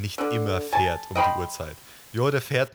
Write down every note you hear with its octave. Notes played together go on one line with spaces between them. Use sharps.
D3
G#5 A5
D#5 G5 B5 C6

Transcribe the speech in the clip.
nicht immer fährt um die Uhrzeit? Jo, der fährt